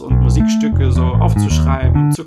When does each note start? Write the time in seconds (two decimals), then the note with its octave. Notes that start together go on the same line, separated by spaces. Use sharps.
0.11 B1
0.40 A3
0.72 F1
0.95 E2
1.13 A1
1.36 G#2
1.50 D#2
1.83 E1
1.95 D3